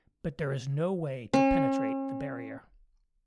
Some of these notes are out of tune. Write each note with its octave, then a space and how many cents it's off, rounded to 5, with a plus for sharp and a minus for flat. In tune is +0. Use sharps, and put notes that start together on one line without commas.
C#4 -40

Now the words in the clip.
but there is no way to penetrate the barrier.